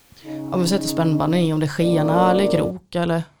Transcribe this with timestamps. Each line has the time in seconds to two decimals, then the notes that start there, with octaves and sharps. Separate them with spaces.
0.25 C#3 D#4
1.81 F#2 A#2 D3 D5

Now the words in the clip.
om vi sätter spännbanden i, om det är skena eller krok eller